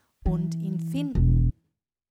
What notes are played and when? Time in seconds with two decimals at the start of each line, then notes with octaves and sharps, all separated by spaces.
0.26 E3
1.15 E1